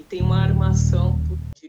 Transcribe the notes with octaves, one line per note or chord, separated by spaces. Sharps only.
D#1